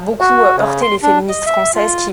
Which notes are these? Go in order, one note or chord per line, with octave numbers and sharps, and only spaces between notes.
F#4
C#3
C6
D4
D#5
E5
F4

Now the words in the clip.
beaucoup heurté les féministes françaises qui